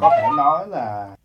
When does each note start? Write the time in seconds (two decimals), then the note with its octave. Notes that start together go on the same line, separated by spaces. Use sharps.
0.02 G#5
0.09 F5
0.16 E5
0.23 A#5
0.30 D#6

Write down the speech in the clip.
có thể nói là